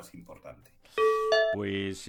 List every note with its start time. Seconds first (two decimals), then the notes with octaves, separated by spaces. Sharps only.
0.98 A4
1.32 E5